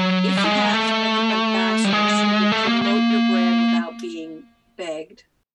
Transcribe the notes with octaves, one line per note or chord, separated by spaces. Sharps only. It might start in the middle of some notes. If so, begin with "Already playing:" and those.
Already playing: F#3
G3
G#3
A3
G3
G#3
A3
A#3
A#3